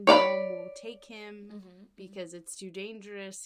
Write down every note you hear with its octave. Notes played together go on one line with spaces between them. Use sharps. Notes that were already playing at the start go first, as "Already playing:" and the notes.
C#5 D5 F5 B5